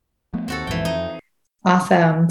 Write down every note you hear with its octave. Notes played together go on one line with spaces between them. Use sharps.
F3 A3 B3
D#2 C4 F#4 A4
A#1 F2 G#2 E3 G5
F2 D#4